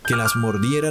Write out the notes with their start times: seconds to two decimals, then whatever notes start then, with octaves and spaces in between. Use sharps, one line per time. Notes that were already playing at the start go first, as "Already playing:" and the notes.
0.05 G6
0.12 D6 F6
0.25 D6 F6